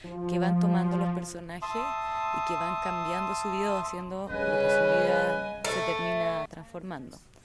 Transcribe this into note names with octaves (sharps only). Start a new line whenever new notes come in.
F3
E5 A5 C6 D#6
C#3 G3 B4 D#5 G#5
A3